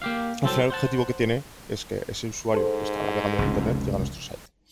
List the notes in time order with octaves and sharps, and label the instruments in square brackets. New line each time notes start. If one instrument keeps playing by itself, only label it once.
[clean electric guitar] A#3 G4 F5
C2 F#3 C4 A4 C5 A5
C5 F#5 A5
[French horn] G#2 [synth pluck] A4 C5
[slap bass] F1 C#2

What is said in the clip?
al final el objetivo que tiene es que ese usuario que está navegando en Internet llega a nuestro site.